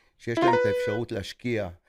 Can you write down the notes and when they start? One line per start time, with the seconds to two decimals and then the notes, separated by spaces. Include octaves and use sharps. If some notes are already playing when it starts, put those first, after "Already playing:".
0.37 E4
0.42 F4
0.48 A#5
0.53 B4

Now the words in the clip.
שיש להם את האפשרות להשקיע